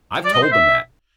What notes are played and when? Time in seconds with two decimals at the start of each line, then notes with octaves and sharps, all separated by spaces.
0.25 D5
0.34 D#5
0.43 C5
0.52 E5